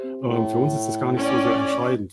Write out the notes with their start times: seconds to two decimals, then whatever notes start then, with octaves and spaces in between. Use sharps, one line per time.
0.21 A2
1.22 C#4 D5